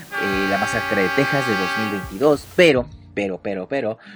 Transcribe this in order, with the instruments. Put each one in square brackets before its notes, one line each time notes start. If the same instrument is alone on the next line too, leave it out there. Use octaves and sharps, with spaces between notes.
[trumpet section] C#4 G4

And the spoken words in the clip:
eh, la masacre de Texas de 2022 pero pero, pero, pero,